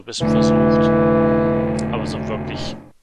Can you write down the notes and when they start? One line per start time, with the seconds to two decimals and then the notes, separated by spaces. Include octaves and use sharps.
0.21 F1 D3 E3 A3